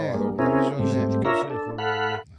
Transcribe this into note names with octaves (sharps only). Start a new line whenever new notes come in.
G3 G#3 A#3
C4 C#4 E4 G#4 A#4
G#2 G3 A3 C4
D4 F4 A#4 C#5 E5 A#5
D4 A4
A4 F5 F#5 B5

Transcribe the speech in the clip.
Παπαδόπουλος. Νομίζω Είχε ναι. δυο συνεχόμενα, ναι.